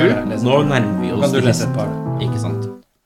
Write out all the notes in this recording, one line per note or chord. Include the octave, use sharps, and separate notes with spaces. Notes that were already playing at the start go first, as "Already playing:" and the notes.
Already playing: D#4
B2
G3
A3 C4
C4
G3
D#4
F#3
B2
F#3 D#4
B2
E3
C3 C4
D#3
A3
C3 E3
B2
B3
A2
G3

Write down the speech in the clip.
Ja, ja, les Nå nærmer vi Nå oss kan du lese et par. Ja. Ikke sant.